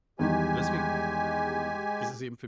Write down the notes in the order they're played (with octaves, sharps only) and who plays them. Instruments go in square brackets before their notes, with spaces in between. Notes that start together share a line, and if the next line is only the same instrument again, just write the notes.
[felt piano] E2 D#3 G3 [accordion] G#3 G4 G#5